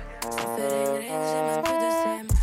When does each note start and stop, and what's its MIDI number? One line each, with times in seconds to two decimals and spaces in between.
0.22 0.58 46
0.59 0.97 49
1.09 1.59 51
1.63 2.14 64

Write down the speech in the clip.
Ça fait ring ring, j'ai même plus de sim.